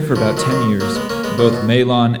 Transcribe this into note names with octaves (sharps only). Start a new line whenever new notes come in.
C#3 F3
D#3 F#3
D#3 F#3
F#3 A#3
G#3 B3
A#3 C#4
G#3 B3
A#2 C#3
B2